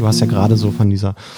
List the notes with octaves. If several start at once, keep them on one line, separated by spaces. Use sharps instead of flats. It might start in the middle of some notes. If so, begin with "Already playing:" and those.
A#2 E3 A#3 F4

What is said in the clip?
Du hast ja gerade so von dieser